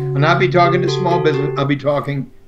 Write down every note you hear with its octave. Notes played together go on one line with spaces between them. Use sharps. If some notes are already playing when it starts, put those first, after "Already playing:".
Already playing: C#3 F#4
G4
F#4 A4
F#4 A4
G4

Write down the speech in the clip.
I'll not be talking to small business. I'll be talking